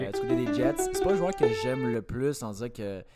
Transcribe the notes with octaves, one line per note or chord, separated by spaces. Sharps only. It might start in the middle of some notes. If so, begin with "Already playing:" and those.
G4
E4
D4
D4
E4
F#4
G4
F#4
G4
A4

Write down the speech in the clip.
Euh, du des Jets, c'est pas le joueur que j'aime le plus, on dirait que